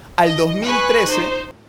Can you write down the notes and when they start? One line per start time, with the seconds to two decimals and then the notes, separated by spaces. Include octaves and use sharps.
0.24 D#5
0.64 G#4 B4 G#5 C#6 F#6
1.05 D#4 C5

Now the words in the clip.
al 2013,